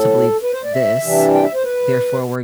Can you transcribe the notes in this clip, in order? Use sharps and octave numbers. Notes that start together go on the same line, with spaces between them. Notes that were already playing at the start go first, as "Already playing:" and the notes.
Already playing: A2 A4
B4
C5
D5
E5
C3 E3 G3 D4
G5
E5
C5
B4